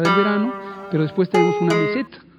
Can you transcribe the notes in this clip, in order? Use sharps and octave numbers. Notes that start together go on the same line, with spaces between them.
G3
G#4
G#3